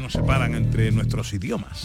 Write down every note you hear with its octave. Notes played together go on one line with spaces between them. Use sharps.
D#1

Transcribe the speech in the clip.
nos separan entre nuestros idiomas.